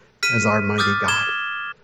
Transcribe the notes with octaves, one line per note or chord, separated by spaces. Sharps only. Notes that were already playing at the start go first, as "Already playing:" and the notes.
F6 B6 D#7
D6 D#6 F6 G6 A6
G#6 E7 G7